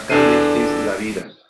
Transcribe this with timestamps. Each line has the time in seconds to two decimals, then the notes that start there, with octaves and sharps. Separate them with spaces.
0.10 E2 D4 A4 C7 D#7